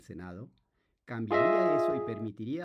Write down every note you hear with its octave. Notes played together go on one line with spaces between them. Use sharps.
F4 G#4 D#5 E5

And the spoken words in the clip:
Senado cambiaría eso y permitiría